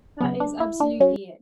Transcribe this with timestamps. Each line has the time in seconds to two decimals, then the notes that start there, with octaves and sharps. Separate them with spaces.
0.21 C#3 F#3 B3
0.40 D4
0.60 E4
0.80 D4
1.00 F#3 C#4